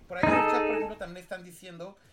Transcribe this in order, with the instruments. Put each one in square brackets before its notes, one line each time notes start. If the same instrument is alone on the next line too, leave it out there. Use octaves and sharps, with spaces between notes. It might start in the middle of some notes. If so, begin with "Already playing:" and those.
[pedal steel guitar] D#4
G#4
A4